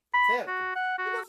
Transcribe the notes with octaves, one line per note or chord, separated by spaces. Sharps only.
B5
F#4
F#5
F#4